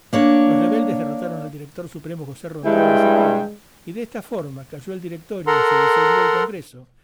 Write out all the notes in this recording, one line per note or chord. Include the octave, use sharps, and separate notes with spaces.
A#3 D4 C#5
G2 G#3 E4 G5
A4 A#4 F#5 A#5 C6